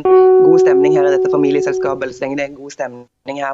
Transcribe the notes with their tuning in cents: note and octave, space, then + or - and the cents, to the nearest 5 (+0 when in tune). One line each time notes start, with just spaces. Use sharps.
F#4 +15